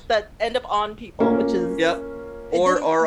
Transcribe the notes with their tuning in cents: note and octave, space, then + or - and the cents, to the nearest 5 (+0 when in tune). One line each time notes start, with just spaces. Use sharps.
A#3 +0 C#4 +0 F4 +0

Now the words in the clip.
that end up on people which is yep. Or are